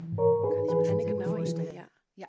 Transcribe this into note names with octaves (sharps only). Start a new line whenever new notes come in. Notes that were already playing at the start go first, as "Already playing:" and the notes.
Already playing: E3
G#2
A#4 C#5
G#2
G#4 B4
D#4
E3 G#4 B4
G#2
G#3
E3
E3